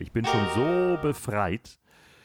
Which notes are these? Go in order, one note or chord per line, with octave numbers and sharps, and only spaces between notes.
F#4 G4 A#4 D#5